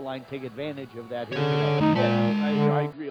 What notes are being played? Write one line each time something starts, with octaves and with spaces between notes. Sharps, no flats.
D3 G#4 C#5
D#3 A3 D#4
A#2 G#3 A5
D3